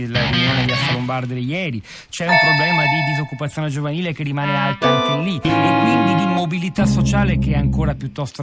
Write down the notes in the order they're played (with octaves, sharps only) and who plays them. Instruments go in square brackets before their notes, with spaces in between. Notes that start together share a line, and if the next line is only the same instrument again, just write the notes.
[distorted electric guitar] C#2
F3
B1
C2 C#5
C#3 E3
[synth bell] E5 F5 A#5 [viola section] A5 [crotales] A6 C#7
[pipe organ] G3
[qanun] B3 C4 A4 [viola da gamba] B4 [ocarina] E5 [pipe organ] D6
[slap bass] A2 D#3 [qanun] E3 [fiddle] C#4 F4
[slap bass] C2 G#3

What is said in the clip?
della riunione di Assalombarde di ieri, c'è un problema di disoccupazione giovanile che rimane alta anche lì e quindi di mobilità sociale che è ancora piuttosto